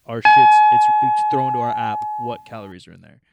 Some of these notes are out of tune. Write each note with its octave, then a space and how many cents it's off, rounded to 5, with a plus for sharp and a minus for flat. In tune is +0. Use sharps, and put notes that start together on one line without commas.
G#5 +35